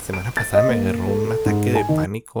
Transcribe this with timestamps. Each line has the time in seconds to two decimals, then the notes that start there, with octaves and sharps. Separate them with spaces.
0.13 D7
0.37 A6
0.54 D#5
0.69 A#3
1.08 A4
1.25 A4
1.46 G#2
1.75 G#5
1.89 D#3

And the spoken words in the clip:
semana pasada me agarró un ataque de pánico